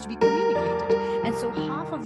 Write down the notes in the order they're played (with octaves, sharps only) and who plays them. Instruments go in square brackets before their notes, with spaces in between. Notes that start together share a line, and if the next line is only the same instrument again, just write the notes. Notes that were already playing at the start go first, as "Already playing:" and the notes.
Already playing: [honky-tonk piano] D2
G3 A#4
F2 D5
G3 A#4
C2
D#3